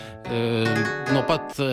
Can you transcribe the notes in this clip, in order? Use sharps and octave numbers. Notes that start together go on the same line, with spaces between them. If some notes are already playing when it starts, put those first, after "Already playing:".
Already playing: A2
F#3 B3
D3 F#4
G#4
F#4
G#3 B3 D4 G#4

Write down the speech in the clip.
e, nuo pat